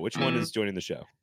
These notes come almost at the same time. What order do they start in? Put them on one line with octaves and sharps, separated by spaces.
E2 A#2 E3